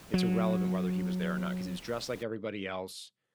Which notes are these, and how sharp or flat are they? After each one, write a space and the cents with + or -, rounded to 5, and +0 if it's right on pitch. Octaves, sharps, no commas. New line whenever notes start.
F#3 -20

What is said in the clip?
It's irrelevant whether he was there or not because he was dressed like everybody else.